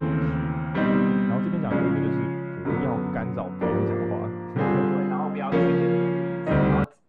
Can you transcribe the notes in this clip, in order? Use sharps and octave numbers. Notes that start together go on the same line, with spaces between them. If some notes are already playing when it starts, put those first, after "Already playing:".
Already playing: D#2 C#3 E3 A3 C4
B2 G3 C4 D#4
C#3 F3 G#3 C#4
F#2 D3 F#3 B3
G#2 F3 A#3 D4 G4
D3 G3 C4 F4 G#4
C#3 F3 A#3 C#4
D2 D3 G3 C4 D#4